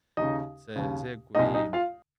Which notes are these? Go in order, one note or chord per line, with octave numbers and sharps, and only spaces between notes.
D#2 C#3 D#4 D#5
D#2 C#3
C2 A#2 D#4 D#5
D#4 D#5
F4 F5